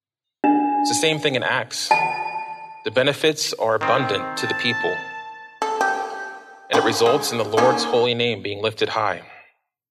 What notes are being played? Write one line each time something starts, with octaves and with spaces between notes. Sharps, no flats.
D4
A5
D#3 C4
A5
A4
G4
D3 G4 B5
G#3
A#3 C#4 D#4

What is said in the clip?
It's the same thing in Acts. The benefits are abundant to the people, and it results in the Lord's holy name being lifted high.